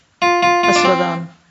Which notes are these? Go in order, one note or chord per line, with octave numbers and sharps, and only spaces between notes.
F4
F4
F4
D4
C4